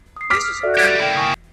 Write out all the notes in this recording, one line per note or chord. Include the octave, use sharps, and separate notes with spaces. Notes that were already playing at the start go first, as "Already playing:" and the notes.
D#6 C7
D6 F6 B6
F#4 A4 D5 E5
G3 G4
A#3 E4 G5
G#5 C#6 D#6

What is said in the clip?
De eso se trata.